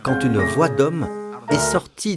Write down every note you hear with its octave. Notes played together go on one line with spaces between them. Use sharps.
C#2 C4 C#4 F5 F#5 G6
A2 C#3 D6 A#6
C#3
G#3
D2 D3 A#4 E5 A#5